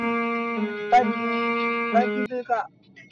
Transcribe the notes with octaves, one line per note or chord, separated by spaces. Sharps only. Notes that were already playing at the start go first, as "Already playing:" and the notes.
Already playing: A#3
G#3
A#3
G#3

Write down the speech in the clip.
最近、最近というか、